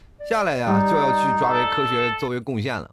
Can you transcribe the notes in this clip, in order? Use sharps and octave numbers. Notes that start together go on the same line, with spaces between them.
D5
G3 D#4
A4 E5